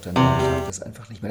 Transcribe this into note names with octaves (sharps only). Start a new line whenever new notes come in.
E2 C3
G3